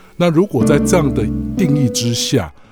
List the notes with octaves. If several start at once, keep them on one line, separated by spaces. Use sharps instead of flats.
C2 A3 D4
B3